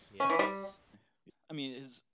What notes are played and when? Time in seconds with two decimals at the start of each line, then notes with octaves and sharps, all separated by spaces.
0.20 C#4
0.30 E3
0.39 G3